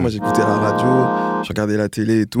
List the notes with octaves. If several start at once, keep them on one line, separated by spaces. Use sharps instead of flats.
F3 G#3 A#3 D#4